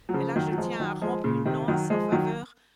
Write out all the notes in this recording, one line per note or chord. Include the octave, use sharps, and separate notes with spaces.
F#3
C#3 F3
D#3 F#3
F#3
F3 G#3
D#3 F#3
F3 G#3
A#2 C#3
C3 D#3
D#3 F#3
F3 G#3
D#3 F#3